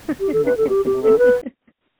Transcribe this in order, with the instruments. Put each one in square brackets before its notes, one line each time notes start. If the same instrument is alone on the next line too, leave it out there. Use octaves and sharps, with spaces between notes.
[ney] G4
A4
B4
A4
G4
G4
A4
B4